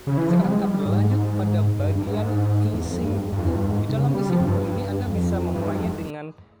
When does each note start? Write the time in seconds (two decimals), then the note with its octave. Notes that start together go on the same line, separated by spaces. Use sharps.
0.07 C#3
0.17 E3
0.28 F3
0.39 G3
0.51 G#3
0.63 G3
0.74 G3
0.86 G#2
1.80 G2
1.95 G2
2.07 G2
2.11 G#2
2.73 E2
2.89 F2
3.01 G#2
3.05 G2
3.32 G2
3.39 F2
3.44 E2
3.55 G2
3.68 G#2
3.89 C3
3.99 C#3
4.14 G3
4.30 F3
4.40 F2
4.45 G2
4.61 G2
5.07 F2
5.55 G2
5.66 G#2
5.70 G2
5.79 F2